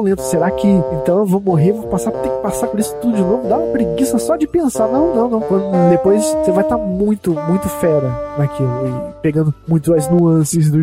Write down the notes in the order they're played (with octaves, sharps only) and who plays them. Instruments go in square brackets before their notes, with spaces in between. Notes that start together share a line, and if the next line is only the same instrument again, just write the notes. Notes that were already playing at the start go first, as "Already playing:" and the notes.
[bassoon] C3
A#2
A#2
A#2
C3
C3
D3
C3
A#2
C3
D3
C4
D#4
D4
C4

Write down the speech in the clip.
lento, será que então eu vou morrer, vou passar, ter que passar por isso tudo de novo? Dá uma preguiça só de pensar, não, não, não. Quando depois você vai estar muito, muito fera naquilo e pegando muito as nuances do